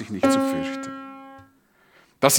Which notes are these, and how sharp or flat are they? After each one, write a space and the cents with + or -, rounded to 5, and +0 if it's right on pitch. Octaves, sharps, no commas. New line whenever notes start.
C#4 -45